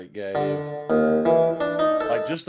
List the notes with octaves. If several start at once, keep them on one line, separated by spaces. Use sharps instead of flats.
D3
D#2
E3
D4
D#4
A4